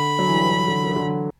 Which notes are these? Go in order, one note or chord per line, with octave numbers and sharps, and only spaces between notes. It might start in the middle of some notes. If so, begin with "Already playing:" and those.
Already playing: D3 B5
F#3
E3
D3
D3